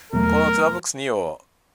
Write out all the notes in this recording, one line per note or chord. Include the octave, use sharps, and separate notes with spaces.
E2 B2 F#3 A3 A#4